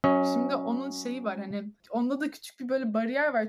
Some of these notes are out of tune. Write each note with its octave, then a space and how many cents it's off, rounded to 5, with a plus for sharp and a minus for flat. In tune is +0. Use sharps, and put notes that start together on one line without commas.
F#3 +0 C#4 +0 D#5 +45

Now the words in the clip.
Şimdi onun şeyi var hani onda da küçük bir böyle bariyer var.